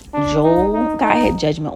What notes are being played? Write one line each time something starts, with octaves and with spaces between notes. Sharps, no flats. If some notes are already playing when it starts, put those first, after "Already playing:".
D4
D#4
D#4
D#4